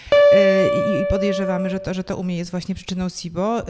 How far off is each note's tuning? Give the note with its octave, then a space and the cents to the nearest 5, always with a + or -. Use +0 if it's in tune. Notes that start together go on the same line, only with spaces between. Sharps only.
D5 -30